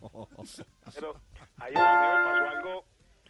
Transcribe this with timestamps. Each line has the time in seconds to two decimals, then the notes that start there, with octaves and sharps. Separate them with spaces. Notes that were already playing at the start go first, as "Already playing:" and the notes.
1.76 F4 D5 F5 A5